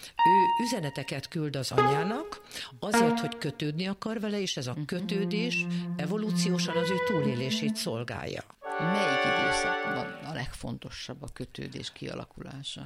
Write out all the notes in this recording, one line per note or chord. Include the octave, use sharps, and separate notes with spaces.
A#5
G#4
A#3
F3
F3
F3
B4
A3
D4 G4 A4 C#5 D5 F#5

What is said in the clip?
ő üzeneteket küld az anyának, azért, hogy kötődni akar vele, és ez a uh-huh. kötődés evolúciósan az ő túlélését szolgálja melyik időszakban a legfontosabb a kötődés kialakulása?